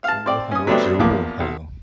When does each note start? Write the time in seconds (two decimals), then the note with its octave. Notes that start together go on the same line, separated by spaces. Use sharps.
0.04 F5 A5
0.26 C4 D5
0.51 C#4 D#6
0.67 F#3 G3 A3 B3 C4 D4
0.99 E2 F3 A#3 D6
1.40 B1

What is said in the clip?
有很多植物，还有